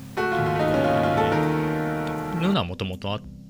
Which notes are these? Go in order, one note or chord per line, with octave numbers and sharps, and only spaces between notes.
A3 F#4
F4
D#2
F4
A3 D#4
D#2 C#4
F4
D#2 D#4
F4
D#2 A4
D#3 A#4